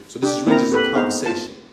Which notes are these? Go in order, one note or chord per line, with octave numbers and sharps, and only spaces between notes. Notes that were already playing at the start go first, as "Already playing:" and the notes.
D4 G4
A#3 C4 E4 A#4 A#5
G4 A4 B4
B3 D#4 G#4 C5 F5
F4 A5